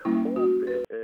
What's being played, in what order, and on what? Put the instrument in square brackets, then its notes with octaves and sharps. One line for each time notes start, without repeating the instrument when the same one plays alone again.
[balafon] G3 A#3 C#4 E4
F#4
B4